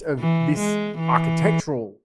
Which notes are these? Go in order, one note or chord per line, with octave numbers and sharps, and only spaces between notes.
E3
G#3
E3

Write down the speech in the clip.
of this architectural